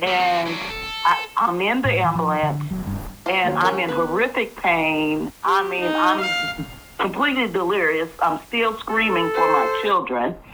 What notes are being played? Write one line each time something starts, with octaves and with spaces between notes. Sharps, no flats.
G3 B3
C4 F#4
F#3 D4
A4
A2
E3
F3
D3
F#3
G2
F4 C5
D#2 F#3 C#5
F3 C#4 A#4 F#5
B3 B4
G4
D#4
F5
A4
C5